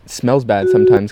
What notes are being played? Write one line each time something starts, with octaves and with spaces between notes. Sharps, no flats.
F#4